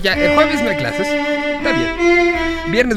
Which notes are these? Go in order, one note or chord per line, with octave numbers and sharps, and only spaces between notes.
D4
D4
D4
E4
F4
E4